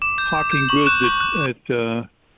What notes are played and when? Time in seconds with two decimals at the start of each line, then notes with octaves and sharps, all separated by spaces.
0.02 D6 E7
0.18 G6
0.35 D6
0.52 G6
0.69 C#6 F#7
0.86 F#6 E7
1.04 C#6
1.20 F#6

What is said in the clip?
hawking goods at, at uh,